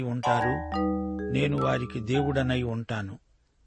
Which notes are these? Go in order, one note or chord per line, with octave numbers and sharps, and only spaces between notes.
D5 F#5 G#5 A5 B5 C6
D#2 G#6 A#6
G3 D#4 B4
G#4
D6 E6
D#2 F#5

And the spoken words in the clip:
ఉంటారు నేను వారికి దేవుడనై ఉంటాను.